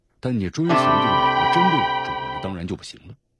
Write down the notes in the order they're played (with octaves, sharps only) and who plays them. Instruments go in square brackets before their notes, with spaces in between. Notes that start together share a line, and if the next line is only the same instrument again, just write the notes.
[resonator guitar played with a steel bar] C3 A3 D4 [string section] G5 B5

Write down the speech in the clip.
但你追随这个美国针对我们中国，那当然就不行了。